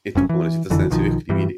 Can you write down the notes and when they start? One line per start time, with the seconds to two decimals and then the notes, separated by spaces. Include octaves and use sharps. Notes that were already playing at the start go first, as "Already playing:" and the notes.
0.15 F1 F#2 C#4
0.29 E3
0.70 F#1 F2 D3 E3
0.90 B1 D#3 F3
1.29 G2 E3 G3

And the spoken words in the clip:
estos congresistas han decidido escribir